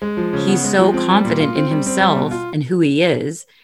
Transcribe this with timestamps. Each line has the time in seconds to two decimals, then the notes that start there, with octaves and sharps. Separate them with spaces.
0.02 G#3
0.17 F3
0.33 C#3
0.48 B3
0.64 G#3
0.79 F3
0.94 C4
1.10 G3
1.24 A#2
1.40 F4
1.56 C4
1.71 G3
1.86 C4
2.01 G3
2.16 B2
2.31 F4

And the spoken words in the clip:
he's so confident in himself and who he is